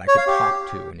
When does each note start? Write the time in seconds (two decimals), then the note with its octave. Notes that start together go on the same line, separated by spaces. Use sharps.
0.08 C#5
0.17 F5
0.27 G4